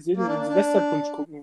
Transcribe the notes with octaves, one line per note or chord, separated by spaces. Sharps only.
A#3
D4
D4
D4